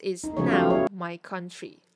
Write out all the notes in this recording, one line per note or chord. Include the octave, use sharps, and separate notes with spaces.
D#4
C#3 F3 F#3 A3 G#4 C#5
F#3 B3 G4 A4 F5
E4 C#5